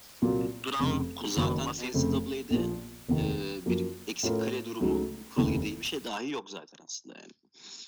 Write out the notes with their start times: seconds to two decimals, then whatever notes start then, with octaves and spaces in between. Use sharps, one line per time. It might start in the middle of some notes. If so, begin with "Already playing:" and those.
0.22 C2 A#2 F#3 A#3 F4
0.80 F1 F2 C#3
1.37 F#1 F#2 D#3
1.94 F1 F2 C#3 A3 C4
2.51 A#1 A#2 F3
3.08 F1 D#2 D#3
3.66 F#2 F3 A#3
4.23 A2 A3 C#4 F4 A#4
4.80 C#2 C#3 F#3 A3 D#4
5.37 F1 D#2 C#3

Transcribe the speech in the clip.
E, Drown kullanılması Zaten NCAA'de e, bir eksik kale durumu kuralı diye bir şey dahi yok zaten aslında yani.